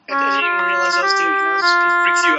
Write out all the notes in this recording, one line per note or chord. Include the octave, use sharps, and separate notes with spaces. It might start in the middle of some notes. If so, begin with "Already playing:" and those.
C#4
F4
F4
G4
F4
F4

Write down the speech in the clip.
I, I didn't even realize I was doing it. I was just Freaks you